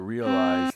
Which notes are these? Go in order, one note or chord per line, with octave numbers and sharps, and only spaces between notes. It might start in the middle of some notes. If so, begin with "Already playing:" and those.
C4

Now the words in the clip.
realize